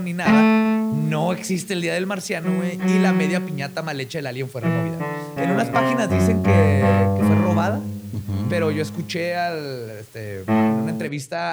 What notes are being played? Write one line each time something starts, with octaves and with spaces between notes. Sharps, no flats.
A3
F#3
F#3
E3
D3
C#3
C3
F#2
G2
G2
G#2
G#2
A2